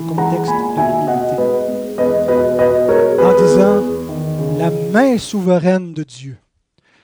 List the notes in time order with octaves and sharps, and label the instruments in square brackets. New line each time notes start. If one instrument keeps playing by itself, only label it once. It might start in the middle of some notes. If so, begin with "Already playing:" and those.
Already playing: [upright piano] E3
G#3 F#5 A#5
A#2 G#5 B5
B2 E5 G#5
B2 D#5 F#5
G#2 B4 D#5
G#2
E2 B4 D#5
B2 B4 D#5
B2 B4 D#5
G#3 A#4 C#5
E2 G#4 B4
E2
E2
D#3
C#3